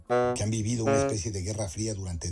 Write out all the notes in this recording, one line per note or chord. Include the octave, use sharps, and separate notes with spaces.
B2
C#3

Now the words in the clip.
que han vivido una especie de guerra fría durante